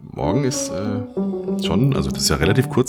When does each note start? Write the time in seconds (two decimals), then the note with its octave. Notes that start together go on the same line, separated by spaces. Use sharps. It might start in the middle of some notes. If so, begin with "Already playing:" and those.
0.22 D4
0.54 C#4
0.69 C#4
0.85 B3
1.17 G3
1.32 F#3
1.48 G3
1.64 G3
1.79 C#3
1.95 G3
2.11 G#3
2.26 G#3
2.42 D3
2.57 D3